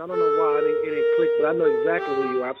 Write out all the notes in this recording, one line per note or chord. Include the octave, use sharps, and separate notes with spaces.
A4
A#4
A#4
A4
G4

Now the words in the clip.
I don't know why I didn't, it didn't click, but I know exactly who you are.